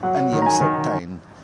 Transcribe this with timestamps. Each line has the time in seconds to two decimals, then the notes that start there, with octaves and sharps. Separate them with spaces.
0.03 F#3 F#5
0.32 D#3
0.42 A#5
0.46 G#5
0.61 D#3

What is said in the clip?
inheemse tuin